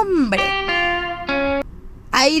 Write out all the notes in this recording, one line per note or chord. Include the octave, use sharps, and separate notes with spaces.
G4
F4
C#4